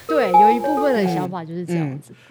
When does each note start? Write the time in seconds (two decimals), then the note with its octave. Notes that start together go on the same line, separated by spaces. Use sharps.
0.09 A#4
0.22 C5
0.34 G#5
0.51 F4
0.64 C#5
0.77 A4
0.94 F5
1.06 F#5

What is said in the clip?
对，有一部分的想法就是这样子。